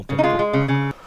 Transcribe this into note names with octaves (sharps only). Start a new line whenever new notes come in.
C#3
D#4
G#3 F4
G#3
C#3
C#3